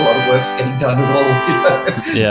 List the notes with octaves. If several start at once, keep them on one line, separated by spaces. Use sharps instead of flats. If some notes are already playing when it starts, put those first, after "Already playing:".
Already playing: G3 B3 D4 G4 G5
A3 C4 E4 G4
G5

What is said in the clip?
lot of work's getting done at all you know yeah.